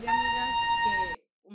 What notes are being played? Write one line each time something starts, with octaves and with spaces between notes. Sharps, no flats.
A#5